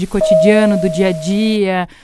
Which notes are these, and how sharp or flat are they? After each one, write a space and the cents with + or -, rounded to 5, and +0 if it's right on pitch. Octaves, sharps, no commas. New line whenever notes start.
D#5 +25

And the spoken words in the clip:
de cotidiano, do dia a dia,